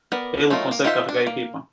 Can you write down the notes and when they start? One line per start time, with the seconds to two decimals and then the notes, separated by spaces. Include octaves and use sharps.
0.12 B3 A#4 D5
0.50 F#3 A3 D#4 F4 A#4
0.71 A#3
0.85 D#4 F4 C5 E5
1.09 D4
1.27 A#3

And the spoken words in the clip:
ele consegue carregar a equipa.